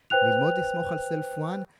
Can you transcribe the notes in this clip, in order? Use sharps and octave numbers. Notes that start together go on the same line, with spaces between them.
B4 C5 G5 F#6 F7